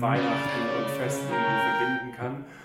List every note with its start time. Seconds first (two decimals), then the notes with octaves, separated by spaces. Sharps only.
0.15 C#3 D5
1.31 A#4 G5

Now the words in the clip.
Weihnachten und Festen irgendwie verbinden kann.